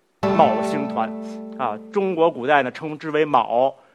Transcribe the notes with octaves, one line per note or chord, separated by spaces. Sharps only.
G3 A3 A4